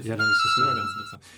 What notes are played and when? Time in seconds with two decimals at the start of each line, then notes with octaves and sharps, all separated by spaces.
0.19 F6
0.39 E6